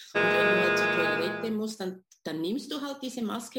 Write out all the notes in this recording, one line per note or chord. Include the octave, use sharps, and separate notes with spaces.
A#2 E3 G#3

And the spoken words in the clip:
und wenn du halt zur Toilette musst, dann, dann nimmst du halt diese Maske.